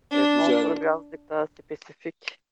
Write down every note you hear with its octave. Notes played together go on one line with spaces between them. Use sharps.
D4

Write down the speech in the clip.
Ee, son Rica soru birazcık daha spesifik.